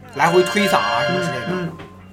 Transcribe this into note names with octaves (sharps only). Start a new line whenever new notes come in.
D5 F5 C6 F6 G6 G#6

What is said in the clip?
来回推搡啊什么之类的。嗯